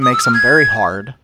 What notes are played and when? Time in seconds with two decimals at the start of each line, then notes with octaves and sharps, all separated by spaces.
0.02 D#6
0.13 E6
0.23 F6
0.34 G#6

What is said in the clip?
makes them very hard.